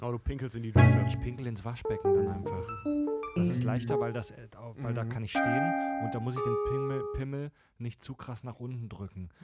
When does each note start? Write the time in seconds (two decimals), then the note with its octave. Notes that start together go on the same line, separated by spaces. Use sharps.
0.76 G2 B2 A3 C#4 G#5 B6
1.85 A4
2.05 G4
2.18 G#2
2.46 A#4
2.69 E6
2.86 D4
3.07 A4
3.23 D6
3.36 F3
3.50 B2
3.77 A#2
3.90 G#4
5.35 C#4 D#5 F5 G5 G6 D7
6.36 G#4 D6